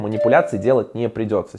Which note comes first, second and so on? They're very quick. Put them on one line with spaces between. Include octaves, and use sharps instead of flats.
D5 E5 F5